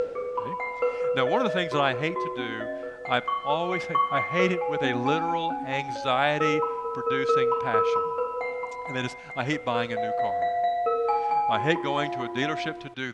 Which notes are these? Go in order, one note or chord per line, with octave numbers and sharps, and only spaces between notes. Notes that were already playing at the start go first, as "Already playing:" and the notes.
Already playing: B4
G#4
B5
F#5
B4
B4
D#5
D#5
F#4
B4
F#4
C#4
D#5
B4
F#5
C#6
B4
F#5
C#6
F#5
B4
G#5
C#4
G#5
G#5
C#4
G#5
C#5
G#5
A#4
B5
A#4
A#4
A#4
B5
A#4
B5
B4
F#5
B5
F#5
F#5
F#5
B4
B4
F5
F5
F5
F5
A#4
G#5
G#5
F#4
F4
F5
F4
F5
F4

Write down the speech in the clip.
Okay? Now, one of the things that I hate to do, I've always, I hate it with a literal anxiety producing passion. And that is, I hate buying a new car. I hate going to a dealership to do